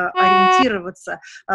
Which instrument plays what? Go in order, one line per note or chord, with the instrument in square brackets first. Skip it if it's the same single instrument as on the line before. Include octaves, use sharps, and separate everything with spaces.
[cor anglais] F#4